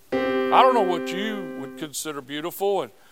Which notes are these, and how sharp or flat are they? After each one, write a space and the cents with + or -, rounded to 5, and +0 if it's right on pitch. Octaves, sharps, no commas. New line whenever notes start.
C4 -10 G4 +0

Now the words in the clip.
I don't know what you would consider beautiful, and